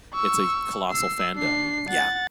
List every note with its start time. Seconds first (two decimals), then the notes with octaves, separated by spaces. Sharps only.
0.14 C#6 E6
0.91 E6 C7
1.35 D4 C7
1.89 F#5 A6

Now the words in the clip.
it's a colossal fandom. Yeah,